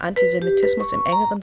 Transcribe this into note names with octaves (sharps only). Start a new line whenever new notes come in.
B4
G4
B4
C#6
A#5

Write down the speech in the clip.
Antisemitismus im engeren